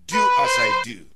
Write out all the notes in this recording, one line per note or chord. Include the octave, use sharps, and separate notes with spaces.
B4
C5